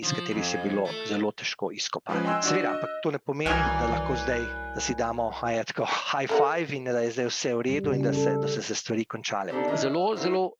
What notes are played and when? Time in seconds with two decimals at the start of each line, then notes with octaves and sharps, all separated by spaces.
0.03 F3
0.31 F2
0.85 A3
2.09 F3 G#3 C#4 B4
2.25 D#5 G5 G#5 C6 E6 F#6
2.43 D4 F#4
2.69 D#5
3.46 C2 F#3 G#4 A#4 B4 G#5
6.29 A4 A#4 F#5
7.69 G3
7.84 C#3
8.12 A4
9.50 B3 D4 D#4 G4 A4 C5
9.67 D#3 C#4 D4 E4 A#4 D#5
9.84 E5
10.14 E4 A#4 C5 F#5